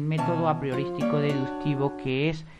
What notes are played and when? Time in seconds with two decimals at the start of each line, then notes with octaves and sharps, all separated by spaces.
0.18 B2 E3 C#4 G#5 A5
0.72 F3 F4
1.00 G3 A#3 C#4 C#5 D5
1.29 D4 F#4 C#5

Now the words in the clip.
método a priorístico deductivo que es